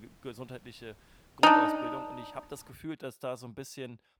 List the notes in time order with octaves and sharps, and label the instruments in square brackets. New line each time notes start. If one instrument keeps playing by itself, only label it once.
[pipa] D4 D#4